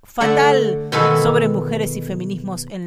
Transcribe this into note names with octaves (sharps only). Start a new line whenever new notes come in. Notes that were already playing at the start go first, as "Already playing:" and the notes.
D3 A3 D5 F#5
B2 D#3 E3 G#3 A4 F#5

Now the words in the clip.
Fatal sobre mujeres y feminismos en